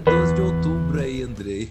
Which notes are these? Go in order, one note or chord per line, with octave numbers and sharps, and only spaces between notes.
E2 B4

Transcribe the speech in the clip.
12 de outubro aí, Andrei.